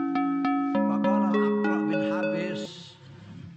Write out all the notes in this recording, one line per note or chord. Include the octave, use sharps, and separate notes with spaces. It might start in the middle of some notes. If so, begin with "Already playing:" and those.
Already playing: C#4 E4
C#4
C#4
G#3
G#3
G#4
D#4
C#5
C#5